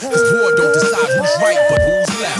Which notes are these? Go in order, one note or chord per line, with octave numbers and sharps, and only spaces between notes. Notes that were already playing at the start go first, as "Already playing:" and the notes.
A#4
A#4
C5
D5
D#5
D5